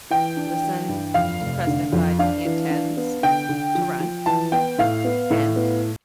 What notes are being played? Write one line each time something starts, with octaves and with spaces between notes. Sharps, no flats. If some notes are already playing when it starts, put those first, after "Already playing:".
E3 G5
D4
E3
G2
F2 F5
F1
D3
F2
D4 F5
E3
D4
B3
D3 G5
D3
F3
F3
E3 A5
B3 G5
A2 F5
B3
A2
B3